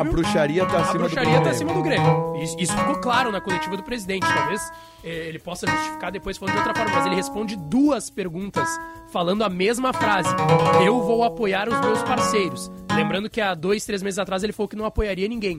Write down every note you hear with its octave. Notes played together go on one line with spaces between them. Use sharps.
G#3
F#3
G#3
F#3
D#3
E3
D#3
D#3
E3
G#3
F#3
E4
D#4
E4
D#4
E4
D#4
D#4
E4
D#4
D#4
C#4
E4
E4
D#4
F#3
D#3
E3
G#3
F#3
E3
C#4
B3
A#3
G#3
F#3
G#3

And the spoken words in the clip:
a bruxaria tá A acima do bruxaria tá Grêmio. acima do Grêmio. Isso, isso ficou claro na coletiva do presidente. Talvez eh, ele possa justificar depois falando de outra forma, mas ele responde duas perguntas falando a mesma frase. Eu vou apoiar os meus parceiros. Lembrando que há dois, três meses atrás ele falou que não apoiaria ninguém.